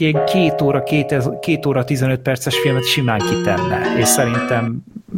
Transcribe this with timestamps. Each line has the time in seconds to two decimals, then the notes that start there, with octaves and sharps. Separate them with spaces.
0.14 G#4 C#5 D#5 F5 F#5
2.53 F#4 A#4 A#6 F7 F#7
3.19 F3 F4 A#5 D#6 G6 F7
3.57 F#4 C#5
3.84 A#3 E4 G4 D5 D#5
4.02 D#5 F#5 D6 D#6
4.34 B3 B4 C#5 D#6 G#6 A6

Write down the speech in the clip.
ilyen két óra, két, két óra 15 perces filmet simán kitenne, és szerintem